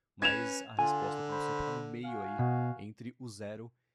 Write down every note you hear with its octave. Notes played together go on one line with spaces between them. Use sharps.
C#4 B4 G#6 E7 F7
D3 F4 G#5
C5 B5
F#4 F5 G#5
B2